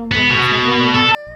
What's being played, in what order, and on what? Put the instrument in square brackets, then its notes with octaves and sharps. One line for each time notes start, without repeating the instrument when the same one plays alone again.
[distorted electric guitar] B3
B2
A4